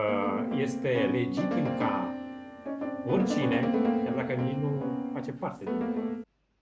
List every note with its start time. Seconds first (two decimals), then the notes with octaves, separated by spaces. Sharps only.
0.08 A#3
0.22 A3 B3
0.37 A#3 C4
0.51 A#3 C4
0.95 B3 C#4
1.37 C4 D4
1.51 A#3 C4
1.65 A#3 C4
1.80 C4 D4
2.66 C#4 D#4
2.81 C4 D4
3.09 A3 B3
3.20 A#3 C4
3.30 C4 D4
3.41 B3 C#4
3.52 A#3 C4
3.63 A#3 C4
3.74 A3 B3
3.85 A#3 C4
4.39 A#3 C4
4.81 B3 C#4
5.67 A3 B3
5.81 A#3
5.96 A3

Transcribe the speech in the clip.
este legitim ca oricine, chiar dacă nici nu face parte din. Uh,